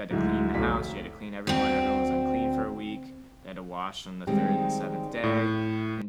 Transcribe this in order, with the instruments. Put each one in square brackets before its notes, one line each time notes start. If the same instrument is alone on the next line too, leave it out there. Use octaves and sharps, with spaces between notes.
[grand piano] D2 G#2 [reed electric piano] F#3 E4
[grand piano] F1 B1 B6
[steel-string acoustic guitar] D2 C4
D#3 G3 G#3 C4 D#4 G4
[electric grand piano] A2